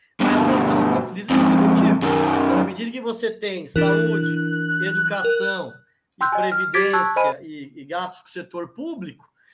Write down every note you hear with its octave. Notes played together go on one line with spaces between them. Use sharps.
G2 B2
F2 G#2
F#2 D#3
E3 D4 E4 A#4 F#6
A#4
G5 C6 E6 F#6 G6
D#5 G#5
F6
G4 D6 G#6 A6 B6 D7
A5 C#6 E6 F#6 G#6
C5 D#5 G#5 B5 D#7